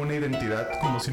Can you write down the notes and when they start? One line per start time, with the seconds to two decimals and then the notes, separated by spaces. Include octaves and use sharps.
0.33 E5 F#5
0.70 G5 D7
0.83 G4 B4 A#5 C6 D#6